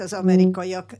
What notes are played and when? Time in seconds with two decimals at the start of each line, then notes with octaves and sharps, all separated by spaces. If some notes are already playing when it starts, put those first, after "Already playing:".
0.22 F#3